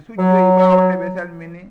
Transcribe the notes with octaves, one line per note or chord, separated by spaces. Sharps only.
F#3